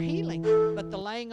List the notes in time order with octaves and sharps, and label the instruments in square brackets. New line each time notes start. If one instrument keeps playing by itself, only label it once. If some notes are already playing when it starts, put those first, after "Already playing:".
Already playing: [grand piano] E3
[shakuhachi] A4